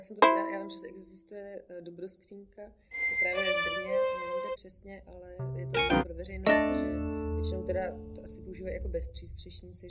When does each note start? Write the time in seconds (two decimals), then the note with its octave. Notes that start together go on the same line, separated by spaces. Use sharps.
0.22 E4 C5
2.94 C7
3.35 D5
3.89 C5
5.39 C3
5.75 A#4 G#5 C#6
5.90 C#2 G2 D3 F#3 B3 C4 F4 G5
6.47 A3 D4 A4 D#5 A#6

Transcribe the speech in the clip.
jsem to viděla, já vím, že existuje uh, dobroskřínka, to právě v Brně, nevím kde přesně, ale je to normálně pro veřejnost, mm-hmm. že většinou teda to asi používají jako bezpřístřešníci,